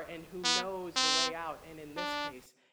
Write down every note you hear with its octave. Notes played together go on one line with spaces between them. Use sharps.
B3
C4
D4